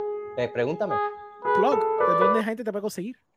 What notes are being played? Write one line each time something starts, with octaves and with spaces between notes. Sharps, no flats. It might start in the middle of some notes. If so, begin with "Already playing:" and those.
Already playing: G#4
G#4
G#4 B4
A4
B4 D5
B4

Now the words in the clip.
Eh, pregúntame. Plug. ¿De dónde la gente te puede conseguir?